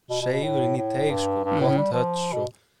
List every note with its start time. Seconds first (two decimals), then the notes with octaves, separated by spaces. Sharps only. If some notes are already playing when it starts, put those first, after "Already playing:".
0.10 B2
0.22 B2
0.32 B2
0.43 A2
0.77 A2
1.10 G2
1.44 G2
1.60 A2
1.77 G3
1.93 F3
2.33 B2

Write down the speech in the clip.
segurinn í teig sko, með Mhm. gott höts og